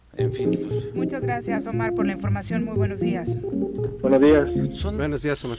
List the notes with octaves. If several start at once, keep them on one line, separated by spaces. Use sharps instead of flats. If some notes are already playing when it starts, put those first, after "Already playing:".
A#2 G4
G4
F3 C4 D#4 G#4
A#2 G#4
F3 C4 D#4 G4
A#2 G4
G3 C#4 F4
A#2 F4
G3 C#4
G#2
F3 A#3
G#2 G4
F3 A#3 F4
A#2 F4
G4
G3 A#3 C#4
G4
A#2 G#4
G3 A#3 C#4 G4
D#2 F4
C#3 G#3 C4
D#2